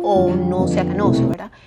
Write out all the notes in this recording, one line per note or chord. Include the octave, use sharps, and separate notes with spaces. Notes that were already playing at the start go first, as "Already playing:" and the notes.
Already playing: F4
F2 D3 G3
F2 D3 F3 B3
C2 B2 A3 C4 E4